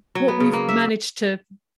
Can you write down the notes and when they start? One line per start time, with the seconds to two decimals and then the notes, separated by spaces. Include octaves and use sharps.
0.15 F#3
0.28 B3
0.40 C#3
0.53 A#3
0.69 E5